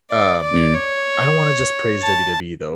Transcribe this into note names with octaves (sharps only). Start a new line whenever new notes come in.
D5
D5
C#5
A5